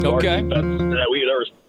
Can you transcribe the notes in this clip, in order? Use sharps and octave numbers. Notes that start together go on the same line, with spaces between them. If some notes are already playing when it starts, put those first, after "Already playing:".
Already playing: D#2 C#3 F3
D#3
F3
F3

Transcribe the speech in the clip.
So Okay. Our defense. Uh, we there was